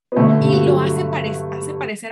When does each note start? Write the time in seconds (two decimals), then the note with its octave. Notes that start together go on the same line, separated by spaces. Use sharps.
0.12 B3
0.16 D3 A3
0.40 G2
0.52 F#4
0.63 F#3